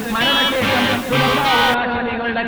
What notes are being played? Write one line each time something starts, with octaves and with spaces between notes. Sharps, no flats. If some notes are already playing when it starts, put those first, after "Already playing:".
E4
G#2 G3
C#3 G4
D#4 B4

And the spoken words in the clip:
മരണശേഷം പുലഭാവകാശികളുടെ